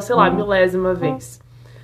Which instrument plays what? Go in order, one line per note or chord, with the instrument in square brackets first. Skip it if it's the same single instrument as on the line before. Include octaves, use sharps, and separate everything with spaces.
[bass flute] F3 [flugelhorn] C4
[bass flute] D3 [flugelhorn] C4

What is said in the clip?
sei lá, milésima vez.